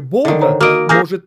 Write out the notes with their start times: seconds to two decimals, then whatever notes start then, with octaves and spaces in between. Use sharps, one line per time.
0.25 D3 D#3
0.42 C5 C#5 A#5
0.61 A#3 F#4 D#5 D7
0.89 A#3 G#4 G#5 G6 A#6